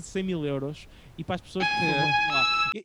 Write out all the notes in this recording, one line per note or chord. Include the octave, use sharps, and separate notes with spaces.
G#5
E6